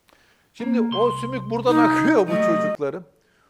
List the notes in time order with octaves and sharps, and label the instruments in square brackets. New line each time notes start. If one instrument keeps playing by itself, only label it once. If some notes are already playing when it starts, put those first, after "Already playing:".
[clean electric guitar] A#3
C2 C6
[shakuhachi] D#4
[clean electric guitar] F#3 G3 A3 [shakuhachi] D#5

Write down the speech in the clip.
Şimdi o sümük buradan akıyor bu çocukların.